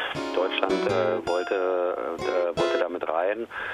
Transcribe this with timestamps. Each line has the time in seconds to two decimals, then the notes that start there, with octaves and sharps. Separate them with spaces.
0.15 C#4 D#4 F4 F#4 G#4 D5
0.69 F#3 G3 E4 F#4 D5
0.89 A2 G4 G#4
1.27 F5
2.19 F#4 G#4 C5
2.57 F4 F#4 G#4 B4 C5 E5